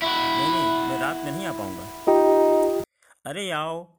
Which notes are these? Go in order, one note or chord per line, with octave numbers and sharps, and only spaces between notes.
E4 F#4
D#4 F4 G4 G5